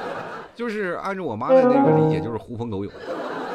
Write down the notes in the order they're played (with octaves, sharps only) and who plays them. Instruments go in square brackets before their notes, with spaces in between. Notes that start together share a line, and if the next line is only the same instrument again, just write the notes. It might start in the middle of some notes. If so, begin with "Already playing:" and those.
[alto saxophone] C4
B3
C#4
D#3